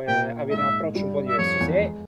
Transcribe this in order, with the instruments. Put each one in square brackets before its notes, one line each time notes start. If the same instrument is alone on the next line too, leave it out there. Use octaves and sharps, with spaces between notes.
[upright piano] A#2 A#3 [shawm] G5
[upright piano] G#2 G#3 [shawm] E5
[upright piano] G2 G3
[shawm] E5
[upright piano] F2 F3 [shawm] C#5
[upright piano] E2 E3
G#3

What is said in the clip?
e avere un approccio un po' diverso. Se è